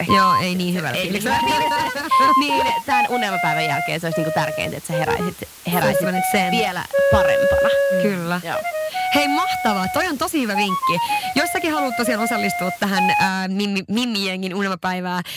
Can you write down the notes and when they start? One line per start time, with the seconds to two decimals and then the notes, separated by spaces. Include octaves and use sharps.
0.09 C6
1.30 A#5
2.11 C6
2.50 A#5
2.91 G#5
3.10 F#5
3.31 F5
4.11 D#5
4.92 C5
5.05 A#4
5.18 G#4
5.72 G#4
5.82 C5
5.93 C#5
6.02 D#5
6.13 F#5
6.93 C#5
8.54 D#5
8.63 F5
8.72 D#5
8.94 F#5
10.55 G#5
10.69 C#6
10.82 C6
10.96 A#5
11.09 G#5
11.22 F#5
11.36 F5
11.76 F#5
11.90 F5
12.04 D#5
12.18 F5
12.96 G#5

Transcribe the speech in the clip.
Joo, ei niin hyvällä ei fiiliksellä. niin, tämän unelmapäivän jälkeen se olisi niinku tärkeintä, että sä heräisit, heräisit sen. vielä parempana. Mm. Kyllä. Joo. Hei mahtavaa, toi on tosi hyvä vinkki. Jos säkin haluat tosiaan osallistua tähän ää, Mimmi, Mimmi unelmapäivää